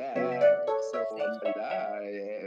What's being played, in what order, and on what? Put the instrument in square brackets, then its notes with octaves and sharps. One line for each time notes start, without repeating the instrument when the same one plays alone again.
[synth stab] C#3 F#3 B3 C#5 E5
E5
D5 F#5
A4 C#5
C#5 E5
D5 F#5
C#5 E5
C#5 E5